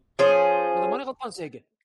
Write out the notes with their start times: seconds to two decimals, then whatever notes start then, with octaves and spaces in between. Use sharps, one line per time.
0.19 F3 C#4 G#4 C5